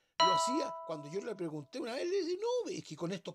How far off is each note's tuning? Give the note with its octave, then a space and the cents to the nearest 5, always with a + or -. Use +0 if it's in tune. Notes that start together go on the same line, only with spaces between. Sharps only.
E5 -5 B5 +0 E6 +0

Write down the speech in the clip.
lo hacía cuando yo le pregunté una vez, le dije, no, es que con esto